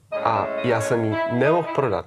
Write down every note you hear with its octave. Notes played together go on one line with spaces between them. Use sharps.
A2 G#3 C#4 D#5
E5
D#5
C#5
E4
D#4
E4